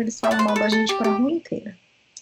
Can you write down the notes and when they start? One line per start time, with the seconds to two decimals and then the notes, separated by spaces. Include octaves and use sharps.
0.24 E5 G5
0.31 F#5 A5
0.39 C5
0.48 B4
0.56 A4
0.72 A4
0.89 G4
1.04 G4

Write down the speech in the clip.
eles falam mal da gente para a rua inteira.